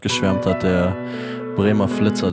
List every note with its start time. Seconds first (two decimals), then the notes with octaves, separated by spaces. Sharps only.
0.09 B2 B4
0.29 D5
0.36 B2
0.49 E5
0.62 B2
0.68 D5
0.87 B2
1.14 A3
1.40 A3
1.65 B2
1.91 G#3